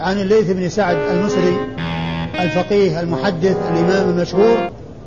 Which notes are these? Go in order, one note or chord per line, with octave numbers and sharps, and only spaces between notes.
D4 G#4
C4
E2
D#4
C3
A#2 F3 G3 G#3 B3 G#4
F3 G3 A3 A#3 C4 F4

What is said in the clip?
عن الليث بن سعد المصري الفقيه المحدث الإمام المشهور